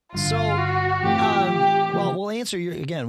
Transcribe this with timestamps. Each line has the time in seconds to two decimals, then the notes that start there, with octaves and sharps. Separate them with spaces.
0.12 G1 G2 D3 F4
0.58 F#4
1.02 A2 E3 A3 C4 F4 G4
1.47 G4
1.91 C#3 F3 A#3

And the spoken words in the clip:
So, um, well, we'll answer your again.